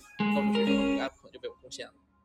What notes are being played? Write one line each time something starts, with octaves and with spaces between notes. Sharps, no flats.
G#3
A#4
C#4